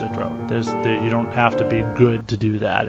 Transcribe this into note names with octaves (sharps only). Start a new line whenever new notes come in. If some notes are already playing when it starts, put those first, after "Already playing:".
Already playing: A#2 G5
A#2
A#2
G3 A4
A#2
A#2
D3 C5
A#3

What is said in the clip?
their throat. There's, there, you don't have to be good to do that.